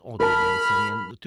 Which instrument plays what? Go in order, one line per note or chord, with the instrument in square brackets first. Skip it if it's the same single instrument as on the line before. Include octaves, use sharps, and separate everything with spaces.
[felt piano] A#4 A5 [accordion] B5 F6